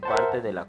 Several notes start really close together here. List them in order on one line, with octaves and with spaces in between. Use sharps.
C5 A5 F#5 E5 A#4